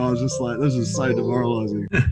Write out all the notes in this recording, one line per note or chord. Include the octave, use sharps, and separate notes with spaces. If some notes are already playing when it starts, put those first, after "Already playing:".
Already playing: E2 D3 F3
D5
C5
A2 E3 G3
C5
B4
A4
G4
F4
E3